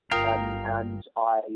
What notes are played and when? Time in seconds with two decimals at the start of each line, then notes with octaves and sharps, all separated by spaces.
0.11 G1 F4 A#4 F5 G5 A#5 D#6